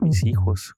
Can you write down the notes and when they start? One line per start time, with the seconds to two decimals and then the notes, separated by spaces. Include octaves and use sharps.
0.02 D#3
0.12 F2
0.23 G2
0.33 F#2